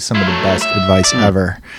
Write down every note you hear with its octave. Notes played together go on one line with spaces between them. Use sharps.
E4 F4
F#3 A3
E5
D5